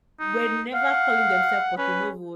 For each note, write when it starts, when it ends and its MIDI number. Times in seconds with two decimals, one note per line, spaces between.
0.20 0.61 63
0.74 1.65 77
0.74 1.73 78
1.78 2.12 61
1.78 2.07 71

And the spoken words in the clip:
were never calling themselves Porto Novo.